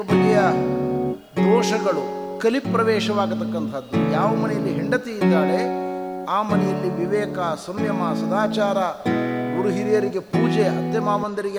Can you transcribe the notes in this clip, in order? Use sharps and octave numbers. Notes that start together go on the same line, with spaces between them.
D2 C#3 F#3 B3 F#4
F#3 C#4 G#4
A2 F#3 A3
D2 C#3 E3 A3 C#4
F#3 C#4 F#4
D2 D3 F#3 A3
E3 A3 C#4
B2 G#3 B3 E4
E3 B3 F#4 B4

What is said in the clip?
ಬಗೆಯ ದೋಷಗಳು ಕಲಿಪ್ರವೇಶವಾಗತಕ್ಕಂಥದ್ದು ಯಾವ ಮನೆಯಲ್ಲಿ ಹೆಂಡತಿ ಇದ್ದಾಳೆ ಆ ಮನೆಯಲ್ಲಿ ವಿವೇಕ ಸಂಯಮ ಸದಾಚಾರ, ಗುರು ಹಿರಿಯರಿಗೆ ಪೂಜೆ, ಅತ್ತೆ ಮಾವಂದರಿಗೆ